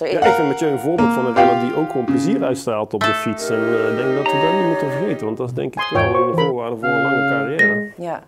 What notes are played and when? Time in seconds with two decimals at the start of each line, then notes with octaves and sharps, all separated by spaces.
0.22 A#4 F5 F#5
0.98 A#3
1.36 F4 G4 F5 G5
2.08 C#3
3.01 A3 A4
3.39 D#4 G4 A#4
4.26 C#5 A#5
5.77 G#5 C6 D#6
5.95 E2 G#2 F4 C#5 G5
6.11 F#4 C5 C#6
6.34 E3 A#4 C5 B5
6.83 C#3 F5
7.59 G#3 A#6